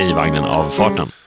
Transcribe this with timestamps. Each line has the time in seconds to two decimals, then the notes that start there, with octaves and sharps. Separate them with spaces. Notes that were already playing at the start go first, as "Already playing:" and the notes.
Already playing: C#4
0.09 G#3
0.26 G#3
0.43 C#3
0.61 C#3
0.78 G3